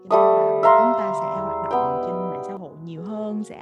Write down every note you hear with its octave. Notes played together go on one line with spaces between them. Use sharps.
G3 A3 D#6
E5 F5 A#5 C6
B3 G5